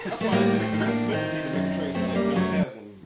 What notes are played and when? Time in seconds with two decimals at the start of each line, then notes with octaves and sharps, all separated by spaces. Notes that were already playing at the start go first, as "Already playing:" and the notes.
0.21 A3
0.32 A2 G3 A#3
0.59 A3 C4
0.72 A2
0.80 D#4
0.86 A#3 D4
1.12 D#3 C4 D#4
1.53 F#2
1.95 F#2 A3 C4
2.09 C4
2.15 G3 A#3
2.35 F#2 F#3 A3